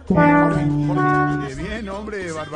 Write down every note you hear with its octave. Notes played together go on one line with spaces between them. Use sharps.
F#3
E3 D4
D3
F#4